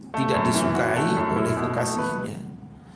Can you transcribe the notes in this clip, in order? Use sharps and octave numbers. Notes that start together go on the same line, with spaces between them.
A3
F#2
E3
F#4
A3
F#2
E4
B2
A3
B4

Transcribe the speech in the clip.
tidak disukai oleh kekasihnya.